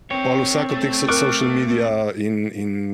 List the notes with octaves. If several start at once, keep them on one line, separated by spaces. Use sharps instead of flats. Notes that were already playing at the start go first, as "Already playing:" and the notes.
C4 A#4 C#5 G5
A3
A#4 C#6 D6 F6 F#6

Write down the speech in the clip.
pol vsak od teh social medija in, in